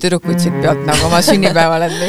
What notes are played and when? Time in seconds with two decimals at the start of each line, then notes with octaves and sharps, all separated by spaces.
0.23 F3
0.53 C#3
1.13 D#3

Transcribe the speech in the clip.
tüdrukuid siit pealt nagu oma sünnipäevale,